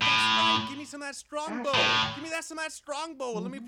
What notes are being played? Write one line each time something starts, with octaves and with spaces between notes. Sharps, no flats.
A2
A2